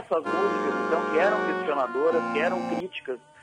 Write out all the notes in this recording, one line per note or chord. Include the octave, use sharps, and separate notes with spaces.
G#2 F#3 A#3 F4
F4
F#3 F#4
F4
A#2 F3 C4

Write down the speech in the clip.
essas músicas então que eram questionadoras, que eram críticas